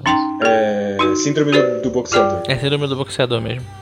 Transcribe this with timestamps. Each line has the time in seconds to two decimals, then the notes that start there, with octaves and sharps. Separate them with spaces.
0.06 C#4 D#4 G5 A#5 C6
0.42 G#4 G5
0.99 D#4 F#4 C6
1.53 F#4 G4 B4 C5 D5
2.12 F4 G#4 D5 G5 D6